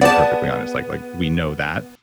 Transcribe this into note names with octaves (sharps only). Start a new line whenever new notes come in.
B3 G4 G#4 D5 F#5 A5